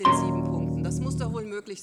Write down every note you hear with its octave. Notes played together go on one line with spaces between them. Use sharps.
D#2 A#2 F#3 C#4 C6